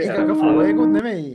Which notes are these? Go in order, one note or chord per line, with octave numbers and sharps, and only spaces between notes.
D#4
D#4
D4
D#4